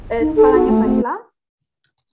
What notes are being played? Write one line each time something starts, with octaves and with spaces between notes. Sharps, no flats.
D#4
A4
F#4
A3
C4